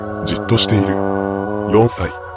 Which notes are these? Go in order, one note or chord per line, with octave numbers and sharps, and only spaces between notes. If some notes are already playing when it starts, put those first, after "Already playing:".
Already playing: G#2
G2
G#2